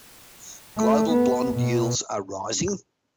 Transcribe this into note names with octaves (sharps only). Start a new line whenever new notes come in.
A3
B3
B2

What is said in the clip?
Global bond yields are rising,